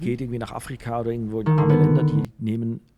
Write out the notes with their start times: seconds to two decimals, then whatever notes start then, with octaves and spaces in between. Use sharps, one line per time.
1.46 D#3
1.58 D3
1.69 B3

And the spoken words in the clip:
geht irgendwie nach Afrika oder irgendwo in arme Länder, die nehmen